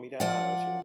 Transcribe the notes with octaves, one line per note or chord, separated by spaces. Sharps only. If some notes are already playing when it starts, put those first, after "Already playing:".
F3 D5 F#5